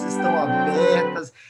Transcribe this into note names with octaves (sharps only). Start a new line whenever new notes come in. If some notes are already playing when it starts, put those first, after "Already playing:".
Already playing: G3 B3 D4
G5
D3 F#3 C4 G5
B4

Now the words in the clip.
estão abertas.